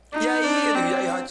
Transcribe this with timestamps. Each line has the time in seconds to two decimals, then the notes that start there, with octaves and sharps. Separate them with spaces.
0.13 D#4
0.44 D4
0.75 C4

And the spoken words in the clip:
E aí, eu digo, e aí,